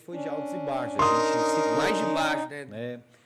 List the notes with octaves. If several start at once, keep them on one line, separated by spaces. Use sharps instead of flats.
C#4 D4
D#4 A#4 C6 D#6